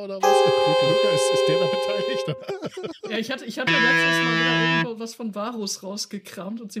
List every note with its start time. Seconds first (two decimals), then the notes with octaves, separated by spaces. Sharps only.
0.23 G4 G#4 C5 G#5
3.68 E3